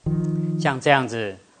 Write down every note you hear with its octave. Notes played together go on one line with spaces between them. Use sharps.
D#3 F3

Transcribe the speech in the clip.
像这样子